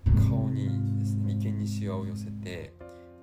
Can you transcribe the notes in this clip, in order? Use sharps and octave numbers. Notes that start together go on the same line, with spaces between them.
G#2 C3